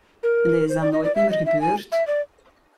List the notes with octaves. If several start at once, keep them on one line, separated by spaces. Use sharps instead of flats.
A#4
C5
D5
D#5
D5
E5
D#5
E5
G#5
E5
D5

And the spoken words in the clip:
En dat is dan nooit meer gebeurd.